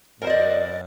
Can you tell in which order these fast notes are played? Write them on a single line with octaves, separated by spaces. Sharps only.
A#4 C5 D#5 D5